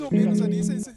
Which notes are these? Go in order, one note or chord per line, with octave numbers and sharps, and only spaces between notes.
F3 G#3